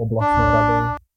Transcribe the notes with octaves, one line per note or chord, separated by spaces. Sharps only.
D4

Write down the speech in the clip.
oblastnou radou?